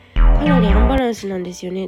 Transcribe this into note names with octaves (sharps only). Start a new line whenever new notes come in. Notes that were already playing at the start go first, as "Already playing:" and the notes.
E1
F3
A#1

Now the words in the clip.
かなりアンバランスなんですよね。